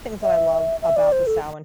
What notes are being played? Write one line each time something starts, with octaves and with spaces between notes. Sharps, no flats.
E5
E5
D5
C5
A4